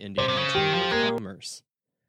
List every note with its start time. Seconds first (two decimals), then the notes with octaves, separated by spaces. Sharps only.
0.18 C3 C5
0.28 C3
0.37 C#3
0.54 D#3 G4
0.73 F3
0.91 G#3 A#3